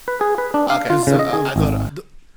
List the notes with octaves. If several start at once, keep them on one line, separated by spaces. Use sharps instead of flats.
B4
G#4
B4
D4
F5
F4
C#3
D#5
G#4
G#1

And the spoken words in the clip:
Okay, so the, uh, the, I the, thought